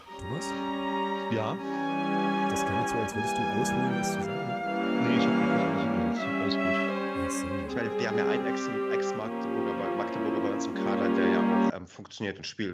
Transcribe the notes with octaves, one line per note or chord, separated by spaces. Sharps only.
G3 C#4 A#5
E3 G3 C#4 G#5
E3 G3 A#3 G#5
G5
F5
E3 G3 A#3 C#4
G3 C#4 E5
E5
C5
G3 C4 G#4
G4
F3 A#3 C#4 G4
E4
G3 A#3 C#4 F4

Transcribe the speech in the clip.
Thomas? Ja. Das klang jetzt so, als wolltest du ausholen, was zu sagen. Nee, ich habe mich bloß anders hingesetzt. Alles gut. Ach so. Ich meine, wir haben ja einen Ex-Magdeburger bei, Magdeburger bei uns im Kader, der ja auch ähm, funktioniert und spielt.